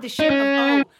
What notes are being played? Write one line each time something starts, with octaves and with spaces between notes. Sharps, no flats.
D#4
C#4